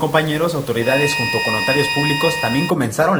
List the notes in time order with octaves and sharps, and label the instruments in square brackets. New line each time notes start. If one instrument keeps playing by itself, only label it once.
[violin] A#5 D#7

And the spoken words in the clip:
compañeros, autoridades junto con notarios públicos también comenzaron